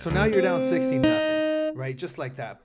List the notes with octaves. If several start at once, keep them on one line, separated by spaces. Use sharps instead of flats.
D2
C4
D#4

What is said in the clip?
So now you're down 16 nothing, right? Just like that.